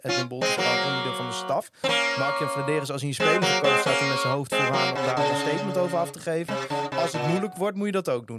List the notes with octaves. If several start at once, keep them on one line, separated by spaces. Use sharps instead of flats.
C#4 F4
G#3 C4
F#3 A#3
C4
A#3 C#4
G#3 C4
F#3 A#3
G#3 C4
A#3 C#4
G#3 C4
F#3 A#3
C3
C#3
C3
C#3
C3
A#2